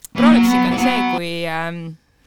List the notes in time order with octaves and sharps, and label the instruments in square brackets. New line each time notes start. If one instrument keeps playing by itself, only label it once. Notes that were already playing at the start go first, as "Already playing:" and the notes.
[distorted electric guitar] E3 [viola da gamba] A#3
[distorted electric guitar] F#3
[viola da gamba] B3
[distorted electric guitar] E3
[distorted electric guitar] F#3 [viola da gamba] B3